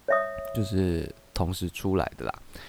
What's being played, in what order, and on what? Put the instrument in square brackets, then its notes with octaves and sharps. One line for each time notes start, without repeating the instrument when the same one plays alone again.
[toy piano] C#5 E5 D#6